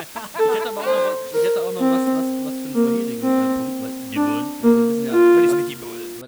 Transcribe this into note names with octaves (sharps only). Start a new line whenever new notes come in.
A4
C5
A#4
C4
A#3
C4
D4
A#3
F4